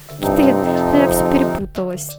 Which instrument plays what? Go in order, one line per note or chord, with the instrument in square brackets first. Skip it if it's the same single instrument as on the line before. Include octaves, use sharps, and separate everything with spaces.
[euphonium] G2 [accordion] C3 F3 C4 D#4
[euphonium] F2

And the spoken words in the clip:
Какие-то я, все перепуталась.